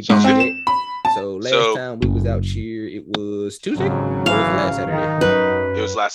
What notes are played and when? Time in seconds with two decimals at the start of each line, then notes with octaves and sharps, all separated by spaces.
0.10 G#2
0.24 C4
0.40 E7
0.67 B5
1.05 A5
2.02 F#1
3.75 G#1 F2 C#3 F#3
4.26 E3 F5
4.88 D#3 D#4
5.21 F#2 B4